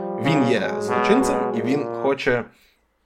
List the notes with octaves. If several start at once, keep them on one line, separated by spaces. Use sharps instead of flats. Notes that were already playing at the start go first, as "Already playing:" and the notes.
Already playing: F3 G3
C#3
F#3 G#3
B2
B2
A#2